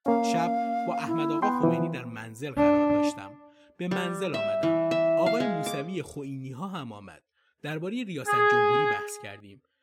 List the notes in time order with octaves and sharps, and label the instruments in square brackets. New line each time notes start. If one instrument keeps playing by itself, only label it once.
[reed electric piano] A#3 C#4 [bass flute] F5
[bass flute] E4
[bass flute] B3 [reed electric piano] G5 C6
[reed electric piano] E3 F3
[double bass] D4
[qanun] G3
E5
E3
E5
F5
G#3
D6
[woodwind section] G#4